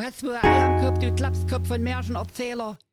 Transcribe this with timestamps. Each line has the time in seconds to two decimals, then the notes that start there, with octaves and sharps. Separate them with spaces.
0.44 F2 D#4 F#4 G#4